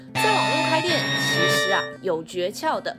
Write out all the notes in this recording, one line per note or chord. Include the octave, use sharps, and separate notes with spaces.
C3 D#5 A5
C2 C#3 A#6
A4 D5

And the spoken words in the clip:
在网络开店，其实啊有诀窍的。